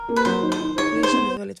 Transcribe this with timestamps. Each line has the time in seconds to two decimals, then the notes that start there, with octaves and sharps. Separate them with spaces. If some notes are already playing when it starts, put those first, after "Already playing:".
Already playing: A#4
0.09 A#3
0.16 B4
0.25 F#3 C5
0.42 D#3
0.52 C5
0.60 D#3
0.78 D#3 C#5
0.95 D#3
1.03 C5
1.12 B3